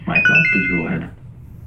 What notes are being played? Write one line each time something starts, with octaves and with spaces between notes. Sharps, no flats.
D#7
F#6
E7
C7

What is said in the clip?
Michael, please go ahead.